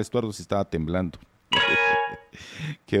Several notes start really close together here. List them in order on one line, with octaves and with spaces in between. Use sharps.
B5 C#5 A#4 G#5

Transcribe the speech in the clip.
Estuardo, si estaba temblando. Qué